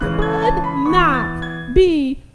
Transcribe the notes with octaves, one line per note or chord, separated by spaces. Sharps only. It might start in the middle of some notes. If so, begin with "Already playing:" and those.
C#3 E3 G#3 C#4 F#6
G#6
A5
B5
E3 B3 C#6
A6
G#6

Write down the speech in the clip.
could not be